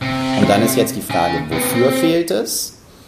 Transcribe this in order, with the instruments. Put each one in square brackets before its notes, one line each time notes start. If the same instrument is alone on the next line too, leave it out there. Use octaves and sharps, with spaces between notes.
[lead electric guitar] C3
C#3 G#5
C3 B3
C4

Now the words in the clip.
Und dann ist jetzt die Frage, wofür fehlt es?